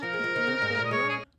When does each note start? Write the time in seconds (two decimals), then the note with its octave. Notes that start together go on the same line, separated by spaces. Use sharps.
0.02 F3 A#4
0.13 G#3
0.24 F3
0.36 D#3
0.47 C#3
0.62 G#2
0.77 A#2
0.85 D#5
0.91 G#3 C#5
1.09 G#4